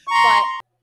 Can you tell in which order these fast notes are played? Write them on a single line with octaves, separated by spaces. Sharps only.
C#6 A#5 C6